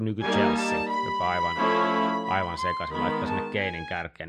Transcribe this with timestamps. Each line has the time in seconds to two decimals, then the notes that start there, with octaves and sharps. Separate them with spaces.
0.22 G3 A#3 D#4 G#5
0.55 A5
0.89 B5
1.57 F3 A3 C#4 E4
2.24 B5
2.58 C6
2.91 D#3 G#3 B3 B5
3.26 A5
3.59 G#5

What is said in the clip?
nyky Chelsea, joka on aivan, aivan sekaisin, laittaa sinne Keinin kärkeen,